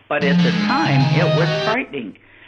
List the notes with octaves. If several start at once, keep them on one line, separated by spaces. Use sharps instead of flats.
F3
D3
G#3
G#5
C#3
D#3
D#5
F#3
G4